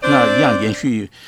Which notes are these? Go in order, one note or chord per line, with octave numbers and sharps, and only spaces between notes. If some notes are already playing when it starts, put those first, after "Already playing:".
C4 D4 C5 D5